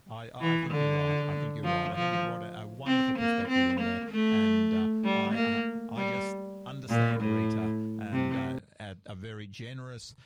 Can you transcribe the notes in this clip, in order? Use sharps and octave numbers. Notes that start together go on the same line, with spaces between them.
E3
D3
F3
F3
C4
A#3
C4
A#3
A3
G3
A#3
G3
A#2
A2
C3